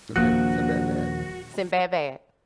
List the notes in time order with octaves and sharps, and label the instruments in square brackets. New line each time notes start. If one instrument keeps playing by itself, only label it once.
[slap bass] D#1 F3 [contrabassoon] A#1 [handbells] A#3 F#6 C#7 [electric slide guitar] F#4